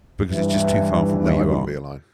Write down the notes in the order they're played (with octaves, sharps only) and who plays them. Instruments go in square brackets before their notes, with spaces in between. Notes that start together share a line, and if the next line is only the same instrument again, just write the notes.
[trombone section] G2 E3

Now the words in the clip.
because it's just too far from No, where I you wouldn't are. be a lion.